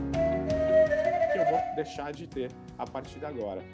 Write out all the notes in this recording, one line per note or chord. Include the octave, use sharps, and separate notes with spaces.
E5
D#5
D5
D#5
E5
F5
E5
D5
E5
F5
F#5